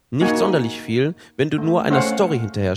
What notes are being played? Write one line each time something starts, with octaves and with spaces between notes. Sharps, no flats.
A#3 D#4 F#4 F#5 G#5
A3
A3 C#4 C5 F5 F#5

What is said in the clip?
nicht sonderlich viel, wenn du nur einer Story hinterher